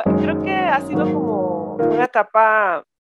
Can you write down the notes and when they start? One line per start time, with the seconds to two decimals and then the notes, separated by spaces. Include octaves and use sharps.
0.05 F#1 F#2 D#3 G#3 D#4
0.93 G#2 D#3 F#3 A#3
1.79 D#3 A#3 F4 A#4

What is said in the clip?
creo que ha sido como una etapa